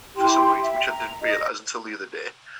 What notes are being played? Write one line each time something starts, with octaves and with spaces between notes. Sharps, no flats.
E4 G4 G5 C6
E5
A#5
D#5